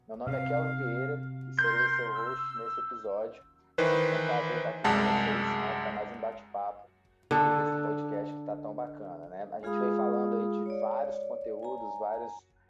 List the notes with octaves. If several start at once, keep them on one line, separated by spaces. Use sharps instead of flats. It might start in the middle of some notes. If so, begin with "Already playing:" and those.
C3 F5
A#4 C6 G6
E6
D#3 E3 B4 C5
C2 F#2 G#3 F#5 A5 F#6
D3 A4
G#3 F4 G#4 F5 B5 D#6
C#5 D5
G#5 A#5